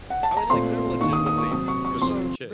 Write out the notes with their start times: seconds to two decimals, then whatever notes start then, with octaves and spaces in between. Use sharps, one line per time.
0.10 F#5
0.23 A5
0.37 A#5
0.50 A#2 A3 C4 C6
1.01 D#2 D#3 A#3 C#6
1.13 D#6
1.26 D#6
1.38 C#6
1.51 C3 F#3 C4 D#6
1.68 C#6
1.85 C#6
2.01 F2 C3 F3 C4 C6